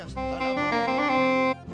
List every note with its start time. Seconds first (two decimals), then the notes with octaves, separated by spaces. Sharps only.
0.17 C4
0.40 C4
0.57 D4
0.72 A#3
0.87 C4
0.98 D4
1.09 C4